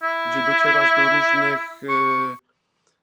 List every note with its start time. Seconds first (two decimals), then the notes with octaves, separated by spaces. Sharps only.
0.02 E4
1.88 C#6